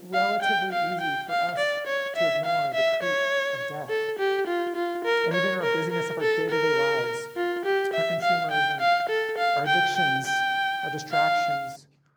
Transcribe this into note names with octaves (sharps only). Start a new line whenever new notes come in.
F5
G5
F5
G5
F5
D5
C#5
E5
F5
E5
C#5
A4
G4
F4
F4
A#4
C#5
A#4
A#4
A4
A#4
F4
G4
E5
F5
G5
F5
A4
F5
G5
G5
G5
F5